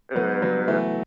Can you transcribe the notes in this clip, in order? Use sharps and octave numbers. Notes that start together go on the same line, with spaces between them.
F#3 B3
F#3 B3
E3 A3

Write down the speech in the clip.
Øh,